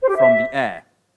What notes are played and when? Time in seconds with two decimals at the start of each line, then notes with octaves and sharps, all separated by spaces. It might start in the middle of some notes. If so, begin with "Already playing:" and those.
0.01 C5
0.09 G4
0.16 E5